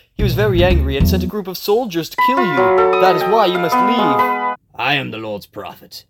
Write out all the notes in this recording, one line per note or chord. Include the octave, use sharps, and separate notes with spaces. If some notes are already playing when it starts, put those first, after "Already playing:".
B1 A2
G1 C#2
D2 C#3
E2 F#3
B5
F4
F#3
A4
D#6
D#5
G5
F5
B3
G#3
B4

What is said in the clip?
He was very angry and sent a group of soldiers to kill you. That is why you must leave. I am the Lord's prophet.